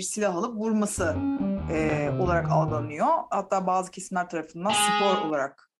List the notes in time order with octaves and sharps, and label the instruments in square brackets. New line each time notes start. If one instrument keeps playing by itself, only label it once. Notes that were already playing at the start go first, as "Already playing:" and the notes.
[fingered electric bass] F#2
C#4
G3
D#2
D2
D3
C3
D#2
D#3
A#2
[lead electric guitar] G#3 [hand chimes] G#5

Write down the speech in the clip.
silah alıp vurması e, olarak algılanıyor. Hatta bazı kesimler tarafından spor olarak